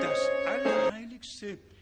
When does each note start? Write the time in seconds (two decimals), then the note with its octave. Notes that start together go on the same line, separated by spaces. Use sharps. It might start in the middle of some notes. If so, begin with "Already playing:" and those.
Already playing: C#4 G#4 C5 C#5 D#5
0.65 A3 D#4 G#4 C5